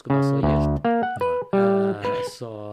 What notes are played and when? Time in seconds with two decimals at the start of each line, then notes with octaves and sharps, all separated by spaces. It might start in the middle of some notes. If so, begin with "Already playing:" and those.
0.10 C#3
0.43 D2
0.85 A#3
1.03 F#5
1.21 B4
1.53 G3
2.05 B4